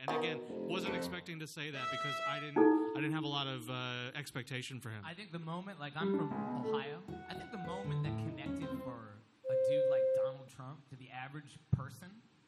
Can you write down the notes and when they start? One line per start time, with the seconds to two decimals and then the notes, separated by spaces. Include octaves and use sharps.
0.08 B2 D#3 G#5
0.48 F1
0.86 F2 C4 A4
1.76 E5
2.56 D#4 E4 A4
6.00 G3
6.14 D4
6.31 C#2
6.46 B2
6.63 A3
7.08 F#4
7.35 F#5
7.64 B4
7.84 D3
8.04 A2
8.26 D#4
8.46 C#4
8.62 C4
8.74 C4
9.44 C5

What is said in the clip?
And again, wasn't expecting to say that because I didn't I didn't have a lot of uh, expectation for him. I think the moment, like I'm from Ohio, I think the moment that connected for a dude like Donald Trump to the average person